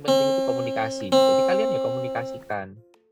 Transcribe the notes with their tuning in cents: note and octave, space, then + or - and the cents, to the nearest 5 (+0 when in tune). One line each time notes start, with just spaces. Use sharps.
C4 +40
C4 +25